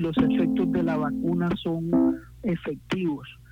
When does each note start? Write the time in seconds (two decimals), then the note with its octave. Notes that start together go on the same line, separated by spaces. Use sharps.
0.17 A3 C4
1.93 C4 E4